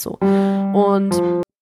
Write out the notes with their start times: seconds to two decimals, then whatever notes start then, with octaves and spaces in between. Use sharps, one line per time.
0.21 G3
1.11 F3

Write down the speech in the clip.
so. Und